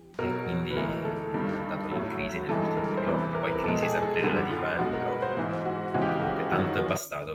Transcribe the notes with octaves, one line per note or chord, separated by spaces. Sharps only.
B2 F#3 A#4
B4
A2 E3 G#3 A#4
A4
G2 D#3 G3
A2 F#3
G2 E3 G#3 A4
A#4
C5
E2 C3 E3 G3 B4
A#4
B4
A#4
B2 G#3 A4
G#4
A4
F#2 D3 G3
F4
B2 G#3 F#4
A#4
B4
C5
G#2 E3 G#3
F#4
F2 C#3 E3 G#3 F#4
G4
F#4
F#4
F#2 D#3 F#3 F#4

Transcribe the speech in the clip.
e quindi è andato in crisi negli ultimi due chilometri. Poi crisi sempre relativa, eh? però comunque tanto è bastato